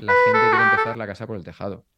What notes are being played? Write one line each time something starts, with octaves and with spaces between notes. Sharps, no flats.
B4
A4
F#4
G4
A4